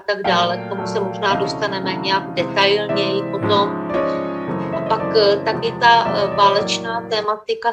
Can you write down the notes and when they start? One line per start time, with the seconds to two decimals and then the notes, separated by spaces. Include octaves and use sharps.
0.24 A#2 F#3 A3 F5 G5
0.78 A#2 F#3 A3
1.30 D2 C3 E3 A3 C#4 D#5 F5
1.83 D2 C3 E3 A3 C#4
2.36 C3 E3 G#3 C4
2.89 C3 E3 G#3 C4 D5 E5
3.42 G#2 F3 G#3 C#4
3.90 D5
3.94 G#2 F3 G#3 C#4 C#5 D#5
4.47 F#2 C#3 E3 A3 C4
4.73 E5
4.86 D#5
4.99 F#2 C#3 E3 A3 C4 D5
5.52 E2 C3 F3 G#3
6.05 E2 C3 F3 G#3 D5 E5
6.18 C#5 D#5
6.32 D5
6.44 C#5 D#5
6.58 A2 F#3 A#3 D5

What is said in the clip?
tak dále. K tomu se možná dostaneme nějak detailněji potom. Mm. A pak eh, taky ta eh, válečná tématika